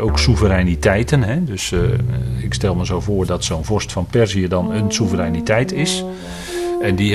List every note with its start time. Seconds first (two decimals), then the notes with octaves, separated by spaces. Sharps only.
0.08 D2
1.76 B1 G2
4.60 A3
4.98 A#3
5.62 F#3
6.19 F2
6.49 F4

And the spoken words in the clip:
ook soevereiniteiten. Hè? Dus uh, ik stel me zo voor dat zo'n vorst van Perzië dan een soevereiniteit is. En die,